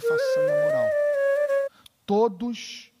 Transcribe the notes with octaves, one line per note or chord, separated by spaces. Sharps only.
A#4
C#5
C5
D5
D#5
D5
C#5
D5
C#5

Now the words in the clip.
façanha moral. Todos,